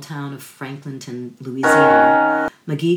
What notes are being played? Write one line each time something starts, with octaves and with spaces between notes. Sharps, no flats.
D#3 C#4 F#5 A#5